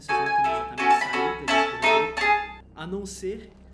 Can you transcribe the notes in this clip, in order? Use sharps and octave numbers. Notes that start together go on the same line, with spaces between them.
D#4 F#4 A4 G#5
G#5
A3 E4 A4
C#4 F#4 A4 G#5
A5
B5
C#4 F#4 A4
C#4 E4 A4 A5
A3 D#4 A4
C#4 G#4 A5